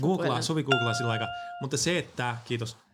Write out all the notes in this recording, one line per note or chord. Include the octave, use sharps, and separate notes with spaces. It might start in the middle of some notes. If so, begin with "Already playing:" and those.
F5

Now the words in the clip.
Googlaa, Suvi googlaa sillä aikaa. Mutta se, että, kiitos,